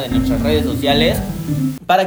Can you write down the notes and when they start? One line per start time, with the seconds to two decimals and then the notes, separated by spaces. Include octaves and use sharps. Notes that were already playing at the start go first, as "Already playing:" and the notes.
Already playing: C3
0.11 F1 C4
0.24 C4
0.31 F1
0.37 A#3
0.50 E2 A#3
0.61 C4
0.69 C3 D4
0.80 C4
0.89 G1 A#3
1.09 G1
1.15 G3
1.28 G2 E3
1.39 E3
1.48 D3 D4
1.58 C4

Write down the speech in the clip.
de nuestras redes sociales para